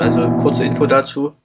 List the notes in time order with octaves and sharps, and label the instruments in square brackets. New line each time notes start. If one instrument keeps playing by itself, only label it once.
[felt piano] A#1 B2 E3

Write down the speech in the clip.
Also kurze Info dazu.